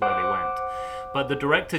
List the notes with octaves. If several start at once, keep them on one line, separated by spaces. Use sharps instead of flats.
C5 F#5 D6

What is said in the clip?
where they went. But the director